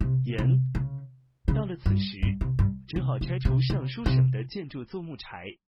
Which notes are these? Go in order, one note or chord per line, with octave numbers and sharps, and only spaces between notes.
C3
C3
C#3
C#3
G2
G2
C3
G2
C3
C3
C3
C#3
C3